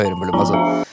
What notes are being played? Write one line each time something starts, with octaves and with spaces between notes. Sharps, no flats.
A5
F3 B3 F4 A#5 B5
D4 G#4 E5 F5 A#5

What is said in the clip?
høyere volum, altså,